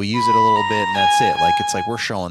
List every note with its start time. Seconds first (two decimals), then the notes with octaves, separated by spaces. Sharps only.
0.15 B5
0.56 A#5
0.97 G#5
1.37 G#5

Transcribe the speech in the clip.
use it a little bit and that's it. Like it's like we're showing